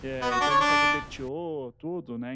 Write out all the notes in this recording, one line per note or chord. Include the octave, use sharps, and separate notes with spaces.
B3
F#4
D4
C#5
D4